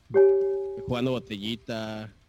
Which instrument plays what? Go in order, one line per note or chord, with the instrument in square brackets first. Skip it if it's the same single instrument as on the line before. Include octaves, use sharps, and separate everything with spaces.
[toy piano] G4 C#5 G#5